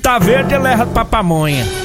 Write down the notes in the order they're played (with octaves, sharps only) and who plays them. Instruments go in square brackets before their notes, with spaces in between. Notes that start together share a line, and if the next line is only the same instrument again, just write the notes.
[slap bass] F#1 F3